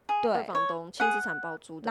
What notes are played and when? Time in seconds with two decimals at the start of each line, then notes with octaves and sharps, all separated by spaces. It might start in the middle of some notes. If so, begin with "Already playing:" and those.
0.09 G#4
0.55 C#5
1.00 G#4 F#5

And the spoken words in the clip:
二房东轻资产包租的。